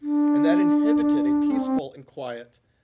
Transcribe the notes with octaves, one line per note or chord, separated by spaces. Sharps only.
D4
C4